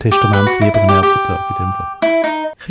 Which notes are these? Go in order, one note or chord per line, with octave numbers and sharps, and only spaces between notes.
G4
B4
F#4
E4
E4
G4
G4
E4
D#4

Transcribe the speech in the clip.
Testament lieber ein Erbvertrag in dem Fall? Ich